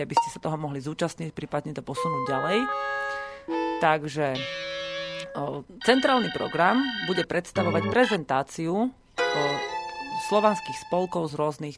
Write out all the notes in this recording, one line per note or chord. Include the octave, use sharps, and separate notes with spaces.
A#5
B4 C6
G#4
C#5 D#6 G#6
E4 A4 B4
E3 C#5
F#5 A#5 G6
G#2 G3 A4 C#5 C#6
G#5 A5 B5 E6 G6
F3 G#4 B4 B6
A5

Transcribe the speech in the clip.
aby ste sa toho mohli zúčastniť, prípadne to posunúť ďalej. Takže centrálny program bude predstavovať prezentáciu slovanských spolkov z rôznych